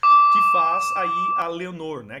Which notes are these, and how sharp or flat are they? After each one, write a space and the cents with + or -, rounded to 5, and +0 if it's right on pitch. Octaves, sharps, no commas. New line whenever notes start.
D6 -10